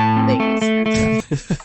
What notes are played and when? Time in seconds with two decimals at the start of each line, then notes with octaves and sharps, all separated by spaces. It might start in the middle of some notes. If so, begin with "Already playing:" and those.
Already playing: A2 A5
0.16 C4
0.40 A3
0.62 A3
0.86 A3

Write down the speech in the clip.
things and stuff.